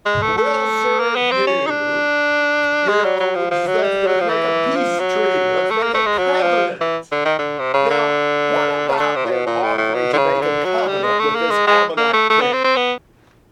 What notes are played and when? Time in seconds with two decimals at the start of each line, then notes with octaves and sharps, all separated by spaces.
0.06 G#3
0.22 A3
0.37 A3
1.00 A#3
1.16 B3
1.31 C4
1.47 C#4
1.67 D#4
1.70 D4
2.89 G#3
3.05 F#3
3.20 F#3
3.35 F3
3.51 F3
3.67 F#3
3.83 G3
4.06 F#3
4.20 F3
4.29 E3
4.76 F3
5.00 F#3
5.71 A3
5.83 A#3
5.94 A3
6.06 G#3
6.18 F#3
6.42 F3
6.81 E3
7.12 D3
7.25 D#3
7.39 D3
7.59 C3
7.74 C#3
7.91 D3
8.88 C#3
9.00 D3
9.16 C3
9.26 A#2
9.31 B2
9.46 A#2
9.63 A2
9.78 A2
9.94 B2
10.13 D3
10.18 C#3
10.41 D3
10.65 F#3
10.88 G3
11.04 G#3
11.19 A3
11.35 A#3
11.51 G#3
11.67 G#3
11.97 A#3
12.13 A3
12.30 A3
12.41 B3
12.53 C4
12.64 C4
12.76 B3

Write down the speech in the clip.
we'll serve you. You know, we'll just let's let's make a peace treaty. Let's make a covenant. Now, what about them offering to make a covenant with this Ammonite king?